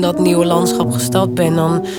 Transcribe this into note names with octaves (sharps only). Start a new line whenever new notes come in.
D4
D#4
E4
F4
A#3 F#4
B2
B2
G3 G4
F#4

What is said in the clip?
dat nieuwe landschap gestapt ben, dan